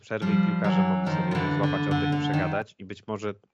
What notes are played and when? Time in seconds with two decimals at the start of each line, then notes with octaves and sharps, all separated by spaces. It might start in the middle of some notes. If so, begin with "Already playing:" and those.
0.22 F3 G3
0.64 E3 F#3
1.06 D#3 F3
1.31 F3
1.35 D3 E3
1.63 D3
1.91 D3
2.12 D3
2.33 D#3